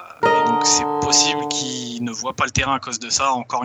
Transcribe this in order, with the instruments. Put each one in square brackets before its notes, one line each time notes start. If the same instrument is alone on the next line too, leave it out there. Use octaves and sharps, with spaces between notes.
[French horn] D3 [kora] A#4 D#5